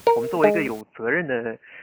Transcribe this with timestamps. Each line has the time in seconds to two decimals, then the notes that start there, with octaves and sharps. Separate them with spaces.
0.07 A#4
0.44 G#3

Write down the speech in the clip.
我们作为一个有责任的